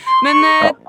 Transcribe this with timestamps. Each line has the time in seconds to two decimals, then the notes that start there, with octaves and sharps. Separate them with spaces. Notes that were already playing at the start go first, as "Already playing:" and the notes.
0.07 C6
0.25 C#6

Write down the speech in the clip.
Men eh,